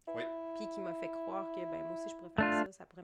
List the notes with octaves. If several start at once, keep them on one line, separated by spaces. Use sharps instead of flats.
E4
A3 D4 F4